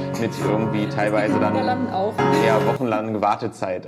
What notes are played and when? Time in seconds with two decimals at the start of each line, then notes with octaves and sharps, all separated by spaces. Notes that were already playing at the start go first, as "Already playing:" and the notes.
Already playing: F#2 C#3 F#3
0.41 D#2 C#3 F#3
1.29 G#2 F#3
2.18 C#2 C#3 F#3 G#4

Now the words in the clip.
mit irgendwie teilweise dann auch. ja wochenlange Wartezeit.